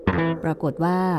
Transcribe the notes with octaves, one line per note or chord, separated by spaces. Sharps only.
F#2
F2
E3